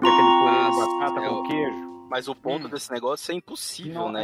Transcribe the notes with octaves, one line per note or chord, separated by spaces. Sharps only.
C4 F4 A#5 C#6